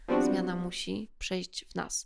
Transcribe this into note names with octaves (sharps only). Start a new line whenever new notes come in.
F3 G3 B3 C4 D4 F#4